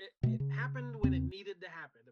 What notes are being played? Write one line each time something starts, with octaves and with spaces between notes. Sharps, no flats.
B2 A3
C#3
E2 C#3 C4